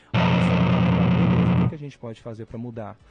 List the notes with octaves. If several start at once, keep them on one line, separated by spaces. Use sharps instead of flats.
B1 F2